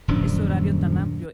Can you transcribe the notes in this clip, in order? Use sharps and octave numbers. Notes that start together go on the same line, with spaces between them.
D#1 F#2 F3 D4